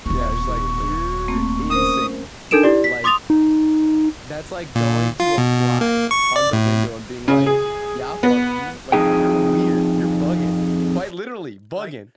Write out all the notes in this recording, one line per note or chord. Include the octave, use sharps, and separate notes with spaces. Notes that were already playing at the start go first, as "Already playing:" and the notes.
D#1 B3 C#6
A3 A#3 C4
C#4 A#4 C5 D#6
D4 D#4 A4 A#4 D7 E7
E4 G4 D5
B6
C6 D6 D#6 A6 F7
D#4
A#2
F4
B2
A#3
C#6
D5
A2
C#3
G#4
B3
F2 G3 D#4 G#4 G5